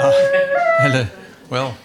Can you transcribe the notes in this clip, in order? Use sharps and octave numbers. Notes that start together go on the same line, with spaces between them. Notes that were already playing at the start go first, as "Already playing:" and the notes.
Already playing: C#5
F5
E5